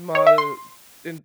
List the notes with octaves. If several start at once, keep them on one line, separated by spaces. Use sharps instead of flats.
C#5
E5
C6